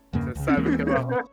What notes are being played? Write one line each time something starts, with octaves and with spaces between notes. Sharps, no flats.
E2 G2 C#3 A#3
C#2 C#3
D#2 E3 G#3 A#3
B2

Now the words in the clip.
Você sabe que é uma,